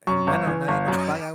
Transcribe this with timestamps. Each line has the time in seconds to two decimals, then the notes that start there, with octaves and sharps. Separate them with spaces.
0.07 F#2 C#6
0.27 G1
0.47 E3
0.68 G1
0.88 F#2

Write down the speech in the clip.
hermano, nadie nos paga,